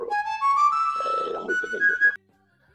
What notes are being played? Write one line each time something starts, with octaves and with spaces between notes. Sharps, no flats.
G#5
A5
C#6
D6
E6
F#6
F#6
G#6
F#6
G#6